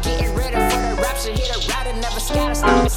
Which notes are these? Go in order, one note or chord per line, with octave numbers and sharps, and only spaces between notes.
E3
G2 F#4 A4
C#5
D4
F2 B3 G4 G#4 C6 F6